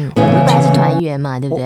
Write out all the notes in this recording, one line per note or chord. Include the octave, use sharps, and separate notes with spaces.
C#3 E3 B3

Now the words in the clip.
我们、嗯、你本来是团员嘛，对不对？